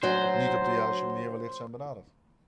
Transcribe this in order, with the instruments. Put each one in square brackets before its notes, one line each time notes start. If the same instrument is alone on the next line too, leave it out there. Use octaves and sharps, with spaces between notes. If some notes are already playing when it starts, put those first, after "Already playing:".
[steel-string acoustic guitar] D2 F#3 [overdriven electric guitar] C5